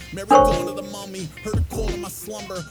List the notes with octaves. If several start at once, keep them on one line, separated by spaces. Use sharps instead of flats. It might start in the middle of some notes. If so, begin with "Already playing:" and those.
D4 A#4 C5 C#5 C#6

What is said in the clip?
Mary dawn of the mummy, heard a call in my slumber.